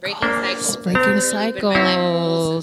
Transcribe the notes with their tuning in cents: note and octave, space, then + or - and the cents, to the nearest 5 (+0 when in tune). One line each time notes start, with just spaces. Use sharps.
A#3 +0 D4 -25 C5 +0
C4 -40 A#5 -30
C4 +0 E4 -30 F5 +0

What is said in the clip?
Breaking cycles. Breaking literally been my life goal